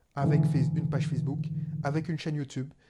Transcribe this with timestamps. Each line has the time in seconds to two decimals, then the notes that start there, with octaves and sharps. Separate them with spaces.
0.21 F2 G#2 B2 D3 E3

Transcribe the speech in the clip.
avec une page Facebook, avec une chaîne YouTube,